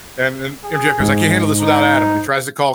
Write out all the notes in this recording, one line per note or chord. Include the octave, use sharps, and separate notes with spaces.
G#4
G#2
D#4